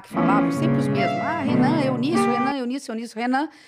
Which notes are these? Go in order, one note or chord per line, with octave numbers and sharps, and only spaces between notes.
E3 F3 A3 B3 C#4
G2 A#2 C#3
G2 E5 F5
B2 D3 F#3 A3 B3
A#3 G4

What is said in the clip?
que falavam, sempre os mesmos. Ah, Renan, Eunício, Renan, Eunício, Eunício, Renan.